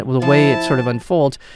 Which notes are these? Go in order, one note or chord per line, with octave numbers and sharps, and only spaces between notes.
F3 E4 A5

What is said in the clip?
the way it sort of unfolds.